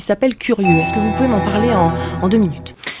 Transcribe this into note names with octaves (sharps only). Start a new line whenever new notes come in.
F2 B2 E3 G5 E7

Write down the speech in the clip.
s'appelle Curieux. Est-ce que vous pouvez m'en parler en, en deux minutes?